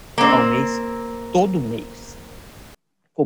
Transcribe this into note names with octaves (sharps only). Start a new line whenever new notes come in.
A#3 C4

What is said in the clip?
ao mês, todo mês. Pô,